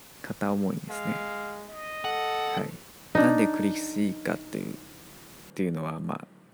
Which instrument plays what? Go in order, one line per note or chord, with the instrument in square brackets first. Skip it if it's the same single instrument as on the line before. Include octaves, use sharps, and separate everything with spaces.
[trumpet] G#3 [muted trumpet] F5
[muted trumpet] D#5
[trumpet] A4 [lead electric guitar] F#5
[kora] D4 D#4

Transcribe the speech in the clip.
片思いですね。はい。なんで苦しいかというっていうのはま